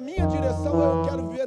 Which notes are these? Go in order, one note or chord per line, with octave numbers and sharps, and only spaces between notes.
F2 D#3
E3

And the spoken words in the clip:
minha direção ou eu quero viver